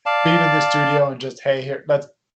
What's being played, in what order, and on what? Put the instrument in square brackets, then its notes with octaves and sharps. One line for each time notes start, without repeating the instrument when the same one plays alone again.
[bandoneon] D5 F5 A5